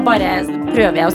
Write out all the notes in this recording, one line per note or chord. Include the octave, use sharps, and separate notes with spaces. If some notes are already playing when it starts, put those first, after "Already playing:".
Already playing: C4 D#4
D3
D3
D3
F3 D#4
F3